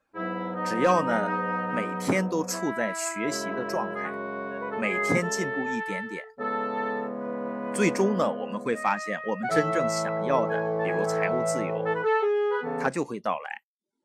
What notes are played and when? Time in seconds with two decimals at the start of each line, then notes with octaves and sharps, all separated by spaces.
0.14 G#2 F#3 B3 E4
0.54 D#4
2.49 E4
3.26 F#2 C#3 G#3
3.93 G#4
4.04 F#4
4.47 C#5
4.59 B4
4.71 A4
4.82 G#4
5.21 A4
6.38 C#3 E3 G#3 B3 A4
7.16 B4
8.72 D#5
9.43 F#5
9.49 A2 E3 A3 E5
10.28 E5
10.47 G#5
10.77 A5
10.86 G#5
11.05 E5
11.84 A4
11.94 B4
12.04 A4
12.22 G#4
12.50 B4
12.61 C#3 E3 B3 A4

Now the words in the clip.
只要呢，每天都处在学习的状态，每天进步一点点。最终呢，我们会发现，我们真正想要的，比如财务自由，它就会到来。